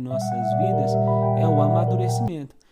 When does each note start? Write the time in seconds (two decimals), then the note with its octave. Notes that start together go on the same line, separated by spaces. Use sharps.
0.11 A#2 G3 E5
0.22 F#5
0.32 F#5
0.42 E5
0.52 A#2 G3 D5
0.63 G4
0.73 A#4
0.84 A#4
0.94 G3 E5
0.98 A#2
1.08 B5
1.23 G5
1.36 A#2 G3 F#5
1.47 F#5
1.57 E5
1.67 D5
1.77 A#2 F#3 C#5
1.88 A#4
1.99 F#5
2.09 G5